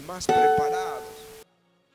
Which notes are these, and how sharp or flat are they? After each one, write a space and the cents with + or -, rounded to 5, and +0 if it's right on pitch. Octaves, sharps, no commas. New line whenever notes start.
A4 +0 F#5 +25